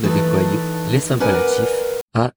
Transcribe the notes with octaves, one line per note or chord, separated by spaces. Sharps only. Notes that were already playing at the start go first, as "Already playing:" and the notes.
E3 A3 D#4 A4 B4
A#4 B4 D5 F#5 G#5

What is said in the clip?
de déployer les soins palliatifs à